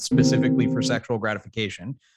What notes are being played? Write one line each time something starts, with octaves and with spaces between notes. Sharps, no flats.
C3 D#3 E3 B3 C4 A#4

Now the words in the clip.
specifically for sexual gratification,